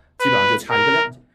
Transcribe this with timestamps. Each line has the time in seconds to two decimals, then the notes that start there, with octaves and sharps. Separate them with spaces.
0.20 B4
0.71 A#4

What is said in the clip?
基本上就差一个量级。